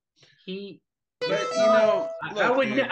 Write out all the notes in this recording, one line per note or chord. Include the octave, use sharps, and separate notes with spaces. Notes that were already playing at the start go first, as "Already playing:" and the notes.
B4
A4
C5
E5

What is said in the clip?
He, But you not- know, I, I would man.